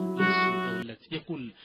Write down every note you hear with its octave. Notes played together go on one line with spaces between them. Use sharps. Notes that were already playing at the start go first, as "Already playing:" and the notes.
Already playing: F#3 E4
F#3 F#4